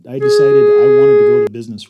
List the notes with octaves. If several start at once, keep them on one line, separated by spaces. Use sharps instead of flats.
G#4